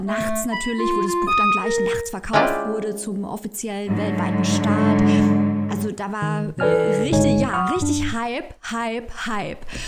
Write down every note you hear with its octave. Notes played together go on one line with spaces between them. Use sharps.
A3
B5
F4
F4
D#6
A#4
G#3 C#4 E4 F4 G4 D5
G#2 D3 F#3
D#3
A4 B4 D5 G#5 F6
G#1 D3 G#3 D#4 C#5 G#5
F#5 B5 C#6 D#6 F6
F#2 D4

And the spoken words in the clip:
Nachts natürlich, wo das Buch dann gleich nachts verkauft wurde zum offiziellen weltweiten Start. Also da war äh, yeah. richtig, ja, richtig Hype, Hype, Hype.